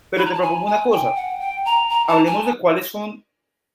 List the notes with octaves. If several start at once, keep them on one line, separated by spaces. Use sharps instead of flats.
B5
A#5
A5
G#5
G#5
G5
F#5
G5
A#5
A#5
A5
G#5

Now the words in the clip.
Pero te propongo una cosa, hablemos de cuáles son,